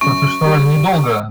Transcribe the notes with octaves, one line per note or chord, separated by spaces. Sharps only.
F#2 C#6
G3